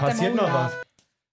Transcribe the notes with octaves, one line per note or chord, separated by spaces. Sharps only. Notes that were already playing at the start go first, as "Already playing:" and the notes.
Already playing: D5
E3 B4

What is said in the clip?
passiert der Maul. noch was.